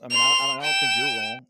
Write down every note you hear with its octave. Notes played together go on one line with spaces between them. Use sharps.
C6 F7
G5 E7